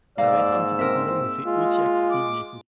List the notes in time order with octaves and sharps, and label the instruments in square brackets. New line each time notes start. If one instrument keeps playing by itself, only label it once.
[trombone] G#2 [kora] A#3 [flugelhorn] D5 [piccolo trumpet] E6
[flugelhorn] C4 [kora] A#4 E5
[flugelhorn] G#3 [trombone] F4
[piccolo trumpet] D6